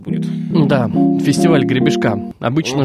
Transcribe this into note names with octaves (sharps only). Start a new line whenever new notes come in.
E3 G3 A#3
E3 G3 A#3
E3 G3 C#4 F4
E3 G3 C#4 F4
G3 A#3 F4